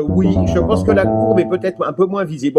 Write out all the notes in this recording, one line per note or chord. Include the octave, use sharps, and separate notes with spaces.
F#2
G2
F#2
E2
E2
F#2
G2
A2